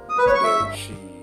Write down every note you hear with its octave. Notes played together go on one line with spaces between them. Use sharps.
D#6
B4
C#5
C#6
E5